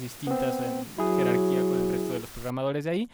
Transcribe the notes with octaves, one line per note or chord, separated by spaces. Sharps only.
B3 C4
F#3 E4 G#4